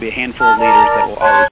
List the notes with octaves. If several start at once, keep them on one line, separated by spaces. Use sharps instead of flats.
A5 F6
A#4 D5 A5 A#5
C#5 A5 C6 F#6